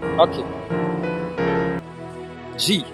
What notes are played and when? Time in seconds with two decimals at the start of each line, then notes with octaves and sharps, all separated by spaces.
0.02 G1 F2 C#3 E3 A#4
0.70 D#2 D3 F3 A#4
1.03 B4
1.38 C#2 C#3 F3 A#4
1.47 A4
1.55 A#4